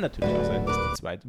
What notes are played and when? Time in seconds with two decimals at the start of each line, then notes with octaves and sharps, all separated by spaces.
0.22 D1 A3 F#4 B4 D5
0.67 A#4 B4 D6